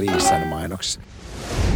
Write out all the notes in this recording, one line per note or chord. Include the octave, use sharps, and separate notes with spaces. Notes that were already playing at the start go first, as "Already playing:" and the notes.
G#4
F#4
C#4
G4